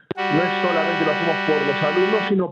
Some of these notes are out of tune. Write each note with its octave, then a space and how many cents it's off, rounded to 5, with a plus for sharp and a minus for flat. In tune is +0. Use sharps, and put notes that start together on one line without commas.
G3 +0 F#4 +0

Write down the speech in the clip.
no es solamente lo hacemos por los alumnos, sino